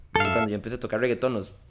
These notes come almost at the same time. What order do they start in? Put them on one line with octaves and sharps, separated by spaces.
A4 F5 E5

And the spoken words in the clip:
Y mm. cuando yo empecé a tocar reggaetón, los